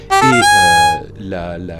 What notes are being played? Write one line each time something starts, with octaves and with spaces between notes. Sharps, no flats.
G4
A4
F5
G#5